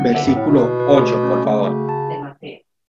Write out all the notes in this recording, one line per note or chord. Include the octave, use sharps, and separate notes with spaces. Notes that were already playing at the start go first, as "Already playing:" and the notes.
Already playing: F#5
D3 E5
G2
A2 E4
B2
B4
B4
A3
C#4
C#3 A3
F#4
A5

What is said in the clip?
versículo 8, por favor. De Mateo.